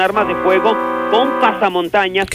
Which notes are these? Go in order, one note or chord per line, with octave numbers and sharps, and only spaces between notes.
F#3 B3 E4 G4 C5